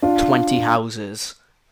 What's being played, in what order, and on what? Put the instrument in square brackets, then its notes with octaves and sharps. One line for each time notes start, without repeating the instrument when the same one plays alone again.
[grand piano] D4 F4